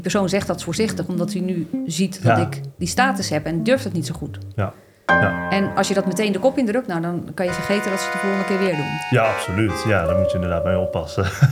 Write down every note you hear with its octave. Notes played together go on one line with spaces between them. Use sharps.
G1
E1
F#2
G#3
C4
B3
C#3
F2
G3
G#2
B1
A3
G#2
B2
D2
G2
G#2
F2 D5 G5 C6 G6
F4 B4 D#5 F5 F#5
F#5 G#5 A#5
A#4 C5 D5 E5 F#5 G#5
A#4 E5
G4 G#4 C5 D6
C#5 D5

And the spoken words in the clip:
persoon zegt dat voorzichtig omdat hij nu ziet dat Ja. ik die status heb en durft het niet zo goed. Ja. Ja. En als je dat meteen de kop indrukt, nou dan kan je vergeten dat ze het de volgende keer weer doen. Ja, absoluut. Ja, daar moet je inderdaad mee oppassen.